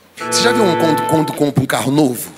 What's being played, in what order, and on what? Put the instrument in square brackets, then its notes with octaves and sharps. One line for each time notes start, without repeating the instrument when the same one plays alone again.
[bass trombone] A#2 [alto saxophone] E3 [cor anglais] A4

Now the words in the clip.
Você já viu um quando, quando compra um carro novo?